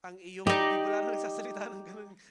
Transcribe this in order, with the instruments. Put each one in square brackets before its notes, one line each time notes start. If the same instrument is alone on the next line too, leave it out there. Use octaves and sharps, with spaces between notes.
[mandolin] D#4 D5 [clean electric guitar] G4 [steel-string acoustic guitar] D#5